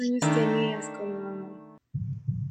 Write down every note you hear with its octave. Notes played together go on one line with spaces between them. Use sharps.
D#3 A3 D4 D#4